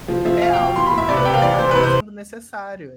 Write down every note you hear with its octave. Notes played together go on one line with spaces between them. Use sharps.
F3
F3 E5
B2 F5
G5
B2
E3 C6
B5
A2
E5
C3 D5
B4
C3 G5
F5
E3 D5
E3 C5
C3 B4
C5